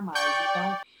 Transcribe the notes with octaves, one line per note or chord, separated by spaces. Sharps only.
D5 G5 C#6 G6